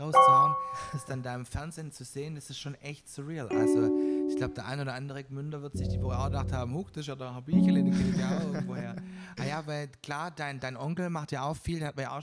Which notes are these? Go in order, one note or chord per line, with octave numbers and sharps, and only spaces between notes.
C5 G5 C#6
D4 F#4
A1 F#2
F#3 A3 C4 C#4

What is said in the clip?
rauszuhauen, das dann da im Fernsehen zu sehen, das ist schon echt surreal. Also ich glaube, der ein oder andere Münder wird sich die Woche auch gedacht haben, huch, das ist ja der Herr Bichel, den kenne ich ja auch irgendwoher. ah ja, weil klar, dein, dein Onkel macht ja auch viel, der hat ja auch